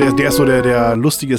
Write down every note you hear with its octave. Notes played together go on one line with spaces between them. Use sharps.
C#4 F#4
B4
B3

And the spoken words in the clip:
der, der ist so der, der lustige